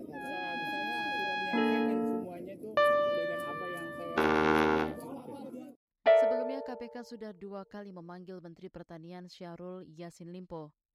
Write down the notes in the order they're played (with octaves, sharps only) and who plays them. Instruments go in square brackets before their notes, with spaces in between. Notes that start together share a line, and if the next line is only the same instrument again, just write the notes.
[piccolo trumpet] G#5
[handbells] A#3 D4 A4
[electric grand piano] D5
[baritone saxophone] D#2
[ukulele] A4 A#4 D5 E5